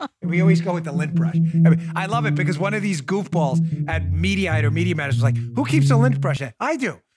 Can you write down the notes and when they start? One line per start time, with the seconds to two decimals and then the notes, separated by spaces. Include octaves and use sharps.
0.24 F3
0.35 E3
0.94 F3
1.14 E3
1.34 E3
1.54 E3
2.13 D3
3.32 E3
3.52 E3
3.72 D3
3.92 F2
4.51 A2
5.11 A#2
5.70 C#3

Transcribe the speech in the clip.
we always go with the lint brush. I mean, I love it because one of these goofballs at Mediaite or Media Matters was like, "Who keeps a lint brush?" I do.